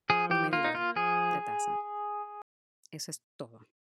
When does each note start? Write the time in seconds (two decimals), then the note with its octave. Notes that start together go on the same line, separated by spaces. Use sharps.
0.10 F3 G#4
0.31 G4
0.53 A#3 F4
0.64 D#4
0.75 F4
0.96 F3 G#4